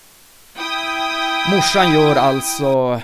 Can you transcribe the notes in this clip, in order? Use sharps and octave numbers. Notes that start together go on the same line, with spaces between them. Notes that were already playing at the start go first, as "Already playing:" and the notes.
E4 G5 D#6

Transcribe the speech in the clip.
morsan gör alltså